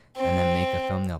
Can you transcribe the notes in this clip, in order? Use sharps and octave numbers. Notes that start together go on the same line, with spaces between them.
C4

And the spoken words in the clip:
and then make a thumbnail